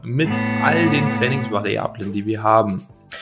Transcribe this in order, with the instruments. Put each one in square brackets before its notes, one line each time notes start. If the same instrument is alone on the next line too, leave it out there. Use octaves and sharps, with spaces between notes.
[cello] A2 B3